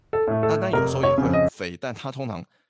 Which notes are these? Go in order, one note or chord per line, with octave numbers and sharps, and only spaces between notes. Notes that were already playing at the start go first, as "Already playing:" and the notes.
A4
A2 A3
A4
F1 A#4
C#5
F2 C#3
D#5